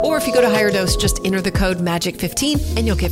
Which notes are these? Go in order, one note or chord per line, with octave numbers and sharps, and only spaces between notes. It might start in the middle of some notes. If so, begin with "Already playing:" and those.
Already playing: E5
C#6
B4
G#4
C#6
C#6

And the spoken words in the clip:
Or if you go to Higher Dose, just enter the code MAGIC15 and you'll get